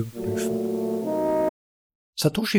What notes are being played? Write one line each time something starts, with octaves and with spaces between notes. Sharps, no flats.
A#2 F#3 A3
C3 F#3 A#3 D#4